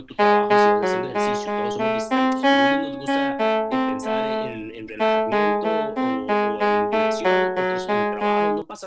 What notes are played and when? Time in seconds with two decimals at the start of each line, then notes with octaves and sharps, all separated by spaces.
0.19 G#3
0.50 G#3
0.83 F#3
1.15 G#3
1.48 G#3
1.80 A3
2.11 C4
2.44 C#4
3.08 C#4
3.39 A3
3.72 C4
4.04 A3
5.00 A3
5.32 G#3
5.65 A3
5.97 C4
6.29 G#3
6.61 G#3
6.93 A3
7.25 F#3
7.57 F#3
7.89 G#3
8.21 G#3